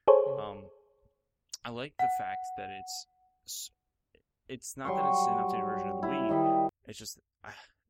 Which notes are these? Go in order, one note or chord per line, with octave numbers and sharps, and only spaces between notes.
G#4 A4 C5 C#5
F#5
F#3 G3 C6 C#6
E4
D#3 G3 D#5 B5